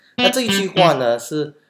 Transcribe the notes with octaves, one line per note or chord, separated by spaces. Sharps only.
B3
G3
E3